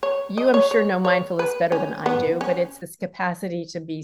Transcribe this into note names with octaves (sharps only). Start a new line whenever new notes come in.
C#5
D#5
C#5
C#5
C#5
B4
C#4
B3
C#4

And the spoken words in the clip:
you, I'm sure, know mindfulness better than I do, but it's this capacity to be